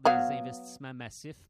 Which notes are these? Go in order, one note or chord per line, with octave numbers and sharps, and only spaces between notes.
F#3 B3 F5